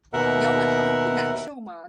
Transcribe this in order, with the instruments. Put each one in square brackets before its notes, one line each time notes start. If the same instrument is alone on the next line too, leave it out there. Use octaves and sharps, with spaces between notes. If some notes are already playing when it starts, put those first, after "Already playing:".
[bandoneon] D#2 B2 A#4 E5 F#5